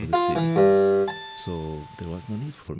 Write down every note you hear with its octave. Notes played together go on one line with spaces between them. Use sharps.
F4
E3
G2
A5